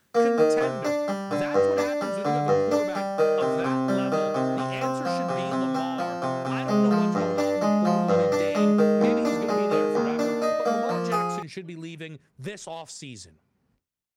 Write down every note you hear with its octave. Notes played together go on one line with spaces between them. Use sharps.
A#3
D#3
C3
D4
G3
D3
G2
D4
G3
D3
G2
D4
G3
D#3
C3
C3
G3
D#3
C3
C3
C4
F3
C3
C3
C4
F3
C3
C3
G#3
F3
G2
D4
G#3
F3
G2
D4
G#3
D#3
D#2
D4
G#3
D#3
D#2
D4
D#4
A#3
F3
G#4